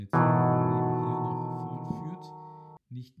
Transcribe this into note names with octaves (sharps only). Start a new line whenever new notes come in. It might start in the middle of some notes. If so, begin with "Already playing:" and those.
B2 D#3 E3 F#3 A4